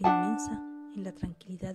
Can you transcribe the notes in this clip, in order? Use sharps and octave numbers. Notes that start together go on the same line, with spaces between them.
D4 G#4 F#5 A5